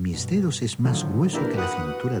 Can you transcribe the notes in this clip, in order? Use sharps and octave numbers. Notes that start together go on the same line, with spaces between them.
G2 B2
A2 D3 D#3 F3 F#3
A#3 D4 E4 G4 A#4 B4
F#4 B4 F#5 D#6 F#6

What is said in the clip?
mis dedos es más grueso que la cintura